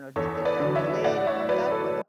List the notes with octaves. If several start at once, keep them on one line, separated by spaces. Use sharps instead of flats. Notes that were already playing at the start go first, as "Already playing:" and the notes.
E2 A4 C#5
B4 D5
D3 F#3
C#5 E5
A2 D5 F#5
C#5 E5
F#3 B4 D5
A4 C#5